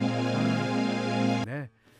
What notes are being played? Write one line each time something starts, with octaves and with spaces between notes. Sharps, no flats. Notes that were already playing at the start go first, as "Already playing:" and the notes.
Already playing: A#2 G#3 C4 F5 G#5
F5
F5